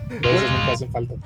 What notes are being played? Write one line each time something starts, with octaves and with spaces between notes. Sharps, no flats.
G#3 F4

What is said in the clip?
De esas nunca hacen falta.